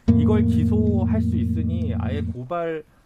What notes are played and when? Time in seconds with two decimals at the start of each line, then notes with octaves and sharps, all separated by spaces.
0.08 F2 A2 A#3